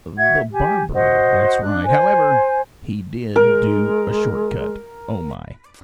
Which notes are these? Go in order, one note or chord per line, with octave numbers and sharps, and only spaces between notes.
F#4 E5 F#5 G#6
G4 G#5
F#4 C5 D#5 F#5
D4 F#6
C5 G#5
G#3 A#4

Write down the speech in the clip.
the barber. That's right. However, he did do a shortcut. Oh my.